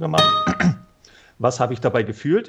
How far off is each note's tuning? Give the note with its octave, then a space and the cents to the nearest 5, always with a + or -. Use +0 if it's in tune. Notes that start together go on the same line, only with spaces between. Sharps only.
D#5 +0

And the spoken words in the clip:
gemacht, was habe ich dabei gefühlt.